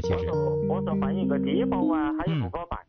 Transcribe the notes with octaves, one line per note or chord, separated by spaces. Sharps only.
F2 A#4
D3 A#4
G3
G3
C4
C4
D#4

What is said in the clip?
其实，我说我说办一个低保啊，他也不给我办。